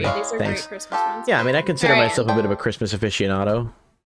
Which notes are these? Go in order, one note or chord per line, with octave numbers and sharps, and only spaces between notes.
G#3 E4 C#5 D5 F5
D#4
F4 G4 A4
B4 C5
A4 D5 G#5
A3 C5 D5 G5